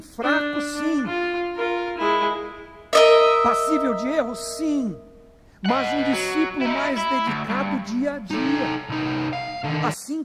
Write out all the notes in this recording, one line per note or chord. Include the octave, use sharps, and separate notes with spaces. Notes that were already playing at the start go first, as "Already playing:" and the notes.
D4
D4
F4
F4 A#4
G#3 E4
A#4 D#5 E5
D#5 F#5
F#3
D#4 E4
E4
D2
G2
D#4 A4
C2 D#4
F5
D3 D#3